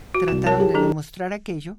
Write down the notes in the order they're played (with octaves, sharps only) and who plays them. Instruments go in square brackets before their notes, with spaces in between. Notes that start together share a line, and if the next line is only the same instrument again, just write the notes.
[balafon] F#4
[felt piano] C2 E7
[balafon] A#4 C#5 A5
[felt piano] E4 G4 G#4
[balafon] F#3 D4 A4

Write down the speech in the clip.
trataron de demostrar aquello